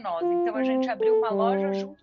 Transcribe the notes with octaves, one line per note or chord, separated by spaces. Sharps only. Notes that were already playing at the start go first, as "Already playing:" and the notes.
F4
C4
A4
G3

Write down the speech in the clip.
nós. Então a gente abriu uma loja junto